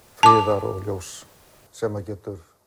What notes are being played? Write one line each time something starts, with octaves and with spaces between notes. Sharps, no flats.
A5 D6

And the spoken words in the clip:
fríðar og ljós sem að getur